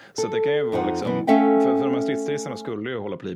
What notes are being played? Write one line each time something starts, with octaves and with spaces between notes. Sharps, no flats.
A4
F2 D#4 F4 F#5
B2 E3 B3
A3 C#4 A4 E5 F5 G5